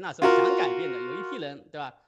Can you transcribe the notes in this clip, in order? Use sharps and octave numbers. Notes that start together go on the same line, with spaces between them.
F4 F#4 A#4